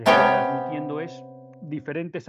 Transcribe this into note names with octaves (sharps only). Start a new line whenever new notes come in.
C3 B3 C#4 G4 C#5 G5